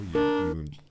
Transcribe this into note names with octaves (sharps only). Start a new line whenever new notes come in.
D4 A#4